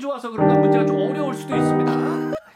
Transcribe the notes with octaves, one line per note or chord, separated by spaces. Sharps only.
D#3 G3 D4 G4
D#3 B3 D#4 G4